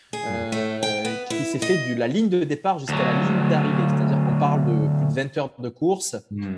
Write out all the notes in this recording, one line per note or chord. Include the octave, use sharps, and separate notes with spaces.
G#4
A3
G5
B3
E4
D#5
D2 F#3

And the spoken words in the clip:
qui s'est fait de la ligne de départ jusqu'à la ligne d'arrivée. C'est-à-dire qu'on parle de plus de 20 heures de course.